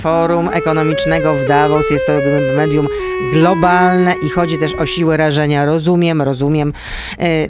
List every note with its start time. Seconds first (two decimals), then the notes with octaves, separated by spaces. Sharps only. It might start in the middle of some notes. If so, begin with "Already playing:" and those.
0.09 C#4
0.50 A4
0.92 C#5
1.20 C5
1.47 G#4
1.75 A4
1.95 C5
2.16 C#5
2.38 C5
2.58 G#4
2.99 F#4
3.41 E4
3.69 F#4
3.97 F#4